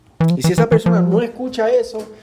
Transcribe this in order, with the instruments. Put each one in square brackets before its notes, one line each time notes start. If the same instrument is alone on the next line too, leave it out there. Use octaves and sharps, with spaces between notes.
[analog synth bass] E3
F3
E3
E3
E3
F3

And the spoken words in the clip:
Y si esa persona no escucha eso,